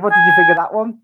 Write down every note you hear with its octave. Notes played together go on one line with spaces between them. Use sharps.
G#5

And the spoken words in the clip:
What did you think of that one?